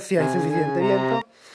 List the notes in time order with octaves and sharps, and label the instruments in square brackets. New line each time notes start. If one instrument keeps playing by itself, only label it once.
[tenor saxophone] C3 [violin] G#5
[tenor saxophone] C#3
[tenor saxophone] D3 [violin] G#5
[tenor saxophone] C#3
[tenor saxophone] C3 [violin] A#5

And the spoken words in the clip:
si hay suficiente viento.